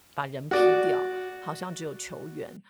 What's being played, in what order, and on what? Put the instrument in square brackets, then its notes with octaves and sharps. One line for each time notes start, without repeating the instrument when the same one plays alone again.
[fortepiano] F#4 D5